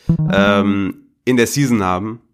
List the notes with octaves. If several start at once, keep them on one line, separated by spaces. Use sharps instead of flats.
E3
D#3
F#3
G3
G#3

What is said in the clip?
ähm, in der Season haben.